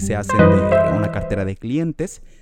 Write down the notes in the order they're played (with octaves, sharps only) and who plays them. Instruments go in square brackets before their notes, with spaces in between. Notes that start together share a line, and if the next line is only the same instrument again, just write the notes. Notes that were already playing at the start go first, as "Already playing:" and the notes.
Already playing: [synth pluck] F#2 G3
C5
F#2 E3 G3 B4 D#5
C5 E5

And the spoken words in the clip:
se hacen de una cartera de clientes